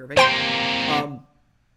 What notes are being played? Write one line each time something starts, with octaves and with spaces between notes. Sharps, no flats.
C3 A#3 C5 G5 C6